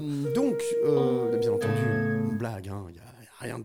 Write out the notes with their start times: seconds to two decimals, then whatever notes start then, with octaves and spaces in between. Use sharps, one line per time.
0.24 A#4
0.97 B3
1.61 A2 C#3 A3 G#6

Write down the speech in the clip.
Euh, donc, euh, bien entendu, on blague, hein, il y, a y a rien de